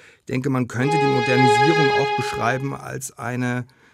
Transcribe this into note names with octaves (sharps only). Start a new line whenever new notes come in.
G#4 G#5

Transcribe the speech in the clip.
Ich denke, man könnte die Modernisierung auch beschreiben als eine